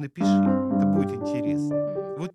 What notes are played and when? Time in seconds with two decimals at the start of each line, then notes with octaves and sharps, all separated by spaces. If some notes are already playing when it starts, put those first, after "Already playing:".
0.21 G2
0.46 C4
0.71 G2
0.96 G4
1.21 D4
1.46 D3
1.71 D5
1.95 G4